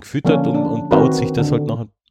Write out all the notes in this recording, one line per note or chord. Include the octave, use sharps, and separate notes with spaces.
D3 F3 A#3 C#4 D4
D4
D#3 C4 D#4 F#4 A#4 B4
D3